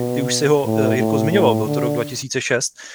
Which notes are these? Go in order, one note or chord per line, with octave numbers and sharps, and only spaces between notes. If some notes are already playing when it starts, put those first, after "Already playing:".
Already playing: B2
A2
A2
A2
D3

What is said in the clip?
ty už si ho Jirko zmiňoval, byl to rok 2006,